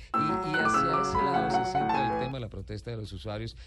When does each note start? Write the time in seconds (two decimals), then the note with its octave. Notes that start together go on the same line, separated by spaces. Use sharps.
0.14 A2 E6
0.29 F#3
0.44 F#3
0.54 F#6
0.59 A2
0.65 D6
0.73 C#3 E6
0.89 F#3 D6
1.05 F#3
1.15 C#3 B5
1.34 A2 F#5
1.50 F#3 F#5
1.64 F#3
1.75 F#5
1.80 A2
1.89 A5
1.94 A2 G#5
2.10 E3